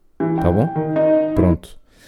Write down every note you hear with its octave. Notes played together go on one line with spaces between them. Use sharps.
E3
G5
D#3
D#4
E4